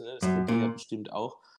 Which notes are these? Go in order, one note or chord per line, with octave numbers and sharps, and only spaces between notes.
F#2
A#2